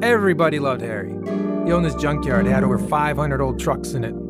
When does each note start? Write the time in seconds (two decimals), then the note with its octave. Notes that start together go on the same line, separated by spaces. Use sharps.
1.26 G3 D4 G#4 E5
2.30 C#2 A#2 D3 F3 G3 G#3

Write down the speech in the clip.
Everybody loved Harry. He owned this junkyard, had over 500 old trucks in it,